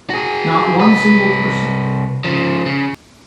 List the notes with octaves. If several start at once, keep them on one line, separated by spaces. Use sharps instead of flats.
F#4 G#4
C2 B4
C#3 F3
C#3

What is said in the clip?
Not one single person.